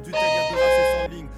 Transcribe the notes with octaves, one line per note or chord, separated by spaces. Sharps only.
D#5 A#5
C5 G#5